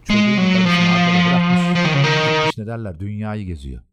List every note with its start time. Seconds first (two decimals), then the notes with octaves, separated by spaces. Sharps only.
0.10 G#3
0.37 F#3
0.65 F3
1.75 F3
1.85 D#3
1.94 C#3
2.04 D#3